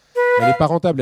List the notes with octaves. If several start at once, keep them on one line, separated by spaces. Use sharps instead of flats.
B4
F5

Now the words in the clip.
Elle n'est pas rentable.